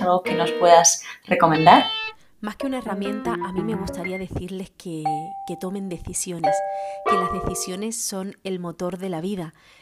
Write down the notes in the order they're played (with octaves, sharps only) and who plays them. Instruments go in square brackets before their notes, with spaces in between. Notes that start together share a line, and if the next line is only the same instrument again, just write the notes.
[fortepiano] A#3 B3 D#4 [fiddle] A#4
[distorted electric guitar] A4
[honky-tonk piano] C#5
G#3
C4
F3
B5
E3
F2
C#4
C7
[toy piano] G5
D5 G5
F#4 G#4 A#4 F5 D6